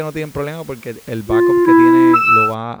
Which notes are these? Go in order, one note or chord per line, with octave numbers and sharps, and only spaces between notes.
F4
E4
E6